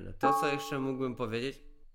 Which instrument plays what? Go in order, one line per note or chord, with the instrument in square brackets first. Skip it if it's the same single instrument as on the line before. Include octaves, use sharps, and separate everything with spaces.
[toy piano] D4 A4 C#6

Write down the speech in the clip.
No, to, co jeszcze mógłbym powiedzieć